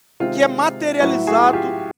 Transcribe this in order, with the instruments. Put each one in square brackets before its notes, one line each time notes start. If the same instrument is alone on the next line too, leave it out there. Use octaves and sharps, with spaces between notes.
[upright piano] C3 D#3 G#3 C4 F4
A2 F#3 B3 E4 F#4
F#4 G#4
F4 G4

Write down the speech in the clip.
que é materializado